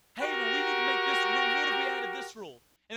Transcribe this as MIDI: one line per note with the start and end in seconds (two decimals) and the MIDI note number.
0.22 2.26 66
0.22 2.26 67
0.22 2.26 70